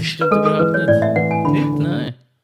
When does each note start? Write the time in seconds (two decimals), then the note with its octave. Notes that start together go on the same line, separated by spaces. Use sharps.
0.21 B4
0.31 G#3 A4
0.45 A4
0.59 E3 B4
0.74 C#5
0.88 A2 D5
1.02 E5
1.16 E3 F#5
1.31 G#5
1.44 D3 B5
1.72 D3